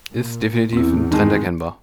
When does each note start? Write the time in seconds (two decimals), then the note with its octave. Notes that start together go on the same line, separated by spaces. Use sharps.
0.13 A#2
0.73 E2 C4 E4
1.11 G2 D#3 G#3 A5